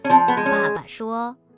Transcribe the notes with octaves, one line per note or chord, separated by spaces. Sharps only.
C#4
F3 C4
B3
G#3
C#4